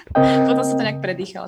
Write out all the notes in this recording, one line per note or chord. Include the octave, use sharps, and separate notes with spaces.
C#3 C4 A#4 D#5 G5